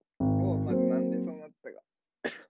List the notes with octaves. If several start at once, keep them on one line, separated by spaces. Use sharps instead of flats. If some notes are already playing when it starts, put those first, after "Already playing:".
G#1
F#3 A#3 C4